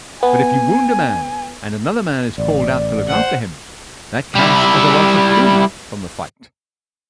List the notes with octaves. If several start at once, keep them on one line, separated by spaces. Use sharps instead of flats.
B3 G#5
A1 D5
C5 F#5
G3 E4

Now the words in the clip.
But if you wound a man, and another man is called out to look after him, that counts as a loss of two from the fight.